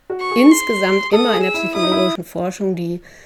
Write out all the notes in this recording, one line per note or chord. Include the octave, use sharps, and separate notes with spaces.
F#4
C#6
G#4
C6
A4 D#6
G#4
E6
E4
E4 D#6
D#4
E4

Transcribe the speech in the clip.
insgesamt immer in der psychologischen Forschung die